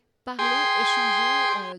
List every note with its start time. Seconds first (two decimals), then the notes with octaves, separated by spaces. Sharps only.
0.39 G#4 G5 C6